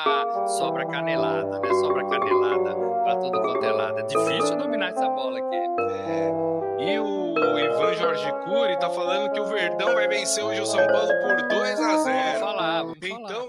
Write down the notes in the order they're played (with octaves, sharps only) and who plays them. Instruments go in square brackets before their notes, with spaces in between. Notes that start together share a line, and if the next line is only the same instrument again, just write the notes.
[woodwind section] A#3 [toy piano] G#4
[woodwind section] G3
E3
E3
G2
G2
[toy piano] G4
[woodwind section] G3 [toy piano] F#4
[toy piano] G4
[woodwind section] G2
[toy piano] G#4
[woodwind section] G2 [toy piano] G4
[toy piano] F#4
[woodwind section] F#3 [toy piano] G4
[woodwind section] A#3
F#3
[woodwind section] A2 [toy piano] A4
[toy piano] G#4
G4
[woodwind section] A2
[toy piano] G#4
[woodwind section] A2
[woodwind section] E3 [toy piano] A4
[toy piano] A#4
[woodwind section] D4 [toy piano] A4
[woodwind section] A3
C4
C4
F4
[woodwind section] G2 [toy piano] A#4
[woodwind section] E3
G2
G4
D4
A3
[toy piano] A#4
[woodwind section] A#2 [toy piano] B4
[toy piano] A#4
[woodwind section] G#3
[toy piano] A4
[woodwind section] G#3
[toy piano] B4
[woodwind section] C#4
C#4
F3
C#4
G#3
F3
[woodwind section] C#4 [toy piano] C5
[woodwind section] A3
A2
G#3
[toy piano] C#5
C5
[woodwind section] F3
[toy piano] D5
[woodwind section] B3
[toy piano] D5
[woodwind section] G#3 [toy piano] D#5
[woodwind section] D#4
C4
A3
E3